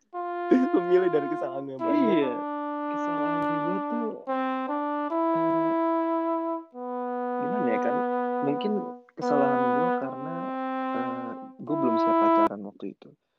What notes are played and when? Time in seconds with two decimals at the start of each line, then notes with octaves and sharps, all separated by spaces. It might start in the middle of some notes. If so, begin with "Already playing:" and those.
0.16 F4
1.80 E4
2.22 D4
4.28 C4
4.69 D4
5.11 E4
6.75 B3
9.23 B3
10.05 C4
11.70 E4